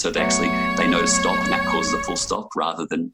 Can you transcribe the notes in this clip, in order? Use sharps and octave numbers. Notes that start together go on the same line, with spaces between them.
F#3 A3 B3 C#5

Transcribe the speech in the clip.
So they actually they know to stop, and that causes a full stop rather than